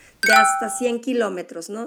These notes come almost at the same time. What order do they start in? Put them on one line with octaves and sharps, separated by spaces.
G6 C#7 F#6 G5 E6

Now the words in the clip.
de hasta 100 kilómetros, ¿no?